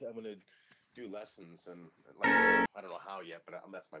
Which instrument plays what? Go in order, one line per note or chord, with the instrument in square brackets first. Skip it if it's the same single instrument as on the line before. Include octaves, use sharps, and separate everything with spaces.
[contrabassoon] F#1 [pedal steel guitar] C#4 A4 A#4